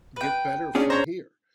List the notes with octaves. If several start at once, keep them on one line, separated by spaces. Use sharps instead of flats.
B4 G5
C#4 D4 G#4
C5 C#5 A#5